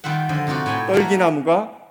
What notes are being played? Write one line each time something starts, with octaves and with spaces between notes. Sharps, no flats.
D#3 G3 F4 E5 F#5
D3 F3 D#5
C3 D#4 F4 F#4 D5
A2 C#5 G5 G#5 B5
F#3 A3 A#3 A#4